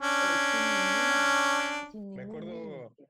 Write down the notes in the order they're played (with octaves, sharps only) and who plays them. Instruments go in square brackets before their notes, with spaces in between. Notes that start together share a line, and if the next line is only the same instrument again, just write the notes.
[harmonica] C#4 D4